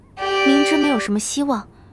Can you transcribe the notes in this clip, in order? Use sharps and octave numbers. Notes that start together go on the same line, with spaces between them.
G4 D5